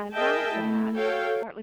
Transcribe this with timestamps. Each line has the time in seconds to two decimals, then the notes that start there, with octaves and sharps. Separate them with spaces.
0.13 G#4 A#4 D#5 E5 G5 A5
0.52 A3 E4
0.95 F#4 A4 C#5 F5 G5